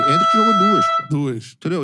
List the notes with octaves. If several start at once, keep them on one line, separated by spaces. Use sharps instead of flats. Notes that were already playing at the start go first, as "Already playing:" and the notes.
Already playing: E5
E5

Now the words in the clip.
Hendrick jogou duas, pô. Duas. Entendeu?